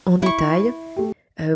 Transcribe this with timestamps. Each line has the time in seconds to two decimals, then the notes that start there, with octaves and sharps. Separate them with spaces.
0.22 E4 C#6
0.96 A3 G4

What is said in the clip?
en détail. Euh,